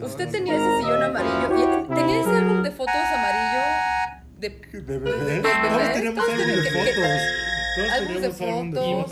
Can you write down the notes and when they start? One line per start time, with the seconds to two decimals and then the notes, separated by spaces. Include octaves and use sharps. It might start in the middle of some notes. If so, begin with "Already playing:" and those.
0.48 G#1 D#4 A#4 A#5
0.83 D#2 D#5 E5
1.17 F#2 A#2 E3 F3
1.49 E4 F#4 G4 C#5
1.89 C3 E4
2.25 F#3 G#4 A#4
2.87 F#5 G#5 A#5
5.06 B4
5.44 A3 C4
5.63 E3
6.19 A#4 C6 F#6 G#6 A#6
7.02 A4 C5 F5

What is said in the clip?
Usted tenía los ese muebles. sillón amarillo. y eh, ¿Tenía ese álbum de fotos amarillo de, ¿De bebés? de- de Todos teníamos Todos álbum de fotos. Sí. Todos Álbum de fotos.